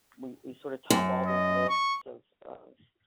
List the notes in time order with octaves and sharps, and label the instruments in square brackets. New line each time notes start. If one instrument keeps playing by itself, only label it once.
[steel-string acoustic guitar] F#2
[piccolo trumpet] D#5
C#6